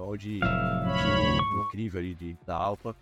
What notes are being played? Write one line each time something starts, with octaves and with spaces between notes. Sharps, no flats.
F1 A2 F#3 E5 F5
D2 C#5 B5
G#2 C#6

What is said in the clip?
Onde um time incrível ali de, da Alpa.